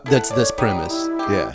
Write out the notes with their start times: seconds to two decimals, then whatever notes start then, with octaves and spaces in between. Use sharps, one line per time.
0.06 E4 A4 F#5
0.31 C#5 D5
0.58 G3 B3 D#4 G5
0.88 E4
1.19 G#3 G4